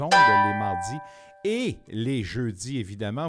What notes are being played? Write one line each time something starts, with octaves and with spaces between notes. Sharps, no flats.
D5 G5 B5